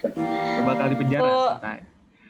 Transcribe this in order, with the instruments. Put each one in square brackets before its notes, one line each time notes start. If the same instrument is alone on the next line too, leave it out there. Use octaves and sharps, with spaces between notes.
[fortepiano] E3 [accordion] G3 [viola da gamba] A#3 [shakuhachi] F5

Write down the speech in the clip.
Gak bakal di penjara, santai.